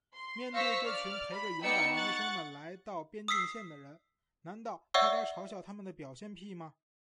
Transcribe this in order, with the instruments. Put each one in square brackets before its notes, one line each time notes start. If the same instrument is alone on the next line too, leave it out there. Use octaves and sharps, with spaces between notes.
[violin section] C6
C5 F5 C#6 E6 A#6 B6
D5 F6
B5
B3 D#4 D5 G5 E6 C#7
F#5 C#6 F#6 A6
[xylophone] D#6 E6 B6 C7
C#5 D5 E5 F#5 C#6 E6